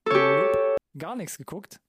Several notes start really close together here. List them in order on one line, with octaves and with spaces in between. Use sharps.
A4 C#5 G4